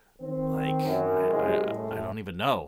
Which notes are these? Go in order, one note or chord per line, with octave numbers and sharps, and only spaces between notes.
D#3 C4
F#2
C2 G#3
A2